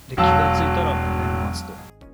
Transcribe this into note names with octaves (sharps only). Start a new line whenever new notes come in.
E1 F#3 F5 A5 E6